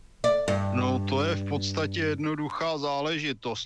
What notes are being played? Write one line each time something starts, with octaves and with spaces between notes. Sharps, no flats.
D5
G2